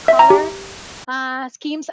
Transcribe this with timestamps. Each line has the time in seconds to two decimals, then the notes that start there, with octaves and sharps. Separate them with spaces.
0.08 E5
0.19 A#5
0.30 G4